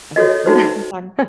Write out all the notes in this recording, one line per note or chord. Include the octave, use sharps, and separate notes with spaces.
F#4 A4 C#5 D#5
D#4 F#4 C5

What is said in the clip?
Also wirklich zu sagen,